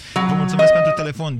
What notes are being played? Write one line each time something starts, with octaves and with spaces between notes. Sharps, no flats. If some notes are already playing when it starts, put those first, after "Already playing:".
F#3
D#5